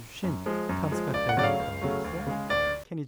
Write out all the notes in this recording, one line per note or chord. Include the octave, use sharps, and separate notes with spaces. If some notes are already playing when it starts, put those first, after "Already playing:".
F#2
F3 G#3
F#2
F3 G#3
C#2 D5
F#5
C#3 F#3 A3 D5
F5
C#2
C#3 F#3 A3
D2
C#3 G#3
D2 D5